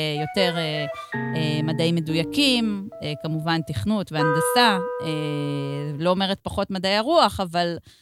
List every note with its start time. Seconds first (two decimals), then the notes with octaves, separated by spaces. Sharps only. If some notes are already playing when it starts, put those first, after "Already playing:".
0.14 F#5
0.36 B4
0.53 F5
0.71 E5
0.92 D6
1.12 C3 A#3 G#4 A5 G#6 A#6
2.08 G#1 D4 A#4
2.92 E5
4.19 B4 B5 D#6 G6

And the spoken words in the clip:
יותר אה, מדעים מדויקים, אה, כמובן תכנות והנדסה, אה, לא אומרת פחות מדעי הרוח, אבל